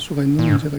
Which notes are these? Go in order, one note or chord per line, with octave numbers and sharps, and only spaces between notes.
A#2
G#2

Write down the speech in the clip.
수가 있는 문제가